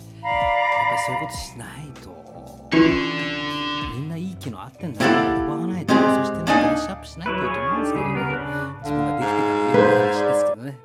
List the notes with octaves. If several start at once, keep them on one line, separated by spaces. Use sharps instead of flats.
D5 F5 A#5 B5
D3 E3 C#4 F4 C#6
A#3 E4 G4 A4 F5 F#5
G#3 C4 G4 G#4
A#3 D4 D#4 G#5
F#3 E4 B4
C#4 F4 G#4 C#5 G#5
D4 D#4 G4 A4
C#3 G3 G#4
B3 A#4
C#3 D4 F#6
D3 F5
G#2
B4 C5
D5